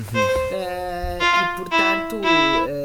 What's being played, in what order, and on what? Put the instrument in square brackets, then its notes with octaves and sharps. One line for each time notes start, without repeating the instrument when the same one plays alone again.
[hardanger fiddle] C5
F4
E4
E4